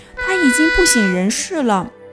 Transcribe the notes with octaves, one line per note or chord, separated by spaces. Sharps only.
B4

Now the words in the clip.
他已经不省人事了。